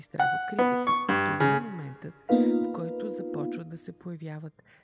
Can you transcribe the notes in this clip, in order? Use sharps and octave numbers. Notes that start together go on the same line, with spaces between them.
F#5
B3
C#6
G2
C#3
A#3 B3 D#4 F4 B4 F5